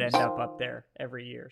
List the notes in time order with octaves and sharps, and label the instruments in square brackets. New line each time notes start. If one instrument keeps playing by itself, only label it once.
[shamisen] D#3 F3 G5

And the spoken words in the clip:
that end up up there every year.